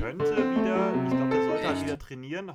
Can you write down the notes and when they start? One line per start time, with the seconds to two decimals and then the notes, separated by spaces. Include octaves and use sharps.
0.20 D3
0.37 C4
0.56 A3
0.75 F#3
0.94 C3
1.11 C4
1.31 A4
1.49 D#4
1.68 F#2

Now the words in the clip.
Könnte wieder, ich glaube, der sollte halt Echt? wieder trainieren.